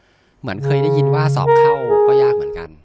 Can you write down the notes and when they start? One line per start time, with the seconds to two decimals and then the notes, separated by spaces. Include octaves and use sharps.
0.55 C#3
1.44 A#4
1.88 G#4